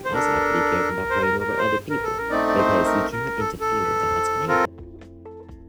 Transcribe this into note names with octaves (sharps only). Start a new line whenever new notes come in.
C5
D4 A4 A#4
C5
A#4
A#4
C5
A#4
A4
A#4
A3 C4 D#4 D5
D5
C5
A#4
A#4
A4
A4
C4 F4 A4 A#4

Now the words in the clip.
You also have to be careful about praying over other people because you cannot interfere with God's plan.